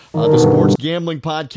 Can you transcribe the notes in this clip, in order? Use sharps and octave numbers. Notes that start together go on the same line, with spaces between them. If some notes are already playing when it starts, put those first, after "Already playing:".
D#3
D3
B2
G2